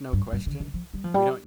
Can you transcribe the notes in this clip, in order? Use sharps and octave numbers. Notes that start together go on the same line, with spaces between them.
G2
G2
D3
D#3
F3
G3
F3
G3